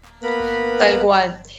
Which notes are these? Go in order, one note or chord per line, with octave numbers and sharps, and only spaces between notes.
A#3 B3 A#4 B4 B5